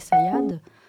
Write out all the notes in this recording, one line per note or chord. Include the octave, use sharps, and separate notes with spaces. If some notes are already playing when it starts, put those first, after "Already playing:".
F#5
C#4 G#4